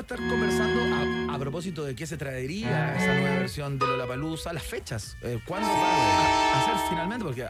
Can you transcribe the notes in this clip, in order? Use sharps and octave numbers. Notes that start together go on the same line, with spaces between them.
E2 A#3 F#4 C6 G#6
B2 D#3
F#3 A4
B4 D#6
D#4 E4 G4 A4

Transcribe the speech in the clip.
estar conversando a, propósito de qué se traería esa nueva versión de Lola Palusa, las fechas, eh, cuándo va a, ser finalmente, porque